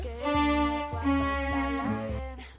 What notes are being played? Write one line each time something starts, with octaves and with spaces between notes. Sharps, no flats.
D4
C#4
A2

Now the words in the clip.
que vine fue a pasarla bien.